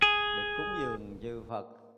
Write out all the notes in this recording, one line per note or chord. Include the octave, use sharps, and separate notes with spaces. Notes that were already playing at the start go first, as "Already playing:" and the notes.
G#4